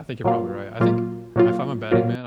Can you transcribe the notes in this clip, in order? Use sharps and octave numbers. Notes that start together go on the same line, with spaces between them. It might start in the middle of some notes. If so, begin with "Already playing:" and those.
A#2 F#3 A#3 F4
A#2 F#3 A#3 F4
A#2 F#3 A#3 F4
A#2 F#3 A#3 F4